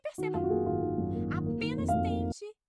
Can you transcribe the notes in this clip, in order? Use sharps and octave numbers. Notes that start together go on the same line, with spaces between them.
D#3 F#4
F#2 F4
F#4
A#3 G#4
G#1 F4
D#3
F#2
A#3
G#1
A#3
D#3
F2
F5
F2
A#3